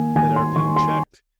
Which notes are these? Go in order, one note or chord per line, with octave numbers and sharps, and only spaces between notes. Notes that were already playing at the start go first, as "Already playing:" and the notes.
Already playing: D#3 A#3 G#5
D#3 G#5
C6
D#3 C#6
C6